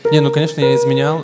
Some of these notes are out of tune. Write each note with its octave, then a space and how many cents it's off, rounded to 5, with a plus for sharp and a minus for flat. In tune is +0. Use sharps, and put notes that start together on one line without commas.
A#4 -5
A#4 +40